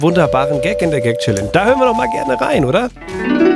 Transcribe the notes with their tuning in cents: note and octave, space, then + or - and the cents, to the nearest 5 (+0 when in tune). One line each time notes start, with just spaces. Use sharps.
B4 +0 D5 -10
F5 +0 A5 +0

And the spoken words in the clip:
wunderbaren Gag in der Gag-Challenge. Da hören wir doch mal gerne rein, oder?